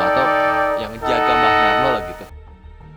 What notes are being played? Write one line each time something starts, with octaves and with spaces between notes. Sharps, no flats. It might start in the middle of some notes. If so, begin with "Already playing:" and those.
Already playing: D#4 A4 D5 G5
D#4 A4 D#5 F#5